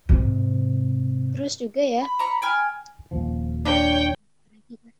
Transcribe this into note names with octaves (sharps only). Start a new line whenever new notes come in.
G#2 C3
B5
A#5 C#6
G5 G#5 F6
D#1 F3
D4 C#5 G5